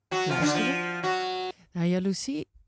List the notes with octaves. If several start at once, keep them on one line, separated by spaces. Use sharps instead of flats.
F#3 F#4
F3 F4
D3 D4
F3 F4
F#3 F#4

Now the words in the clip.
luisterde? Nou, jaloezie